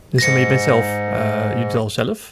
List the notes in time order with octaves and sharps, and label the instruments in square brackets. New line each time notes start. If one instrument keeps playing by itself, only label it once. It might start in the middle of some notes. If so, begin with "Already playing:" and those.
[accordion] G#2 [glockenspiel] A#6 C#7